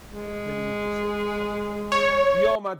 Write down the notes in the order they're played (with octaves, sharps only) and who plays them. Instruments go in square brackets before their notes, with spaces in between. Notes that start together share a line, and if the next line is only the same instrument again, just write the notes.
[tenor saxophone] G#3
[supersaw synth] C#5